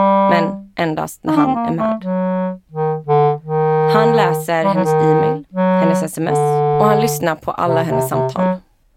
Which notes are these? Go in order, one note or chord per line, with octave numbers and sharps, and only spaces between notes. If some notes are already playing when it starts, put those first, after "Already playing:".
Already playing: G3
D#4
D4
C4
A#3
A3
F#3
D#3
D3
D#3
G3
F#3
D#3
F#3
D3
C3
C3
C3
F#3